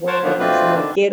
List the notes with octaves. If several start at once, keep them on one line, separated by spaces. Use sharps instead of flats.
A#4 C5 C#5 F#5 A5
D3 D#3 F3 A#3 B3
B2 A3 C4 D4 F4 B4
D3 D#3 D4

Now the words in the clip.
worms, and I get